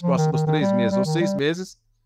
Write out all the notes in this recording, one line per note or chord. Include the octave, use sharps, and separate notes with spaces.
F3
D#3
D#3
D#3
G3
G3
D#3
G3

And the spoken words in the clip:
próximos três meses ou seis meses